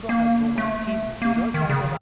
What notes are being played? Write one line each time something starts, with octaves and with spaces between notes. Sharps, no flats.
A#3
A3
A#3
D#3
C#3